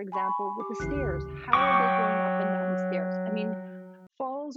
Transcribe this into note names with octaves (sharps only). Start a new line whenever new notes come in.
G#5 B5 C#6
G4 D6
G#1 C#3 E3 F#6 C7
D2
F#3 G5 C#6 D6